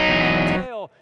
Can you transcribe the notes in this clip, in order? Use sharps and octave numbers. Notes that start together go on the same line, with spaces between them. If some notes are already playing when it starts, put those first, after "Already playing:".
Already playing: F#3 D#4
E2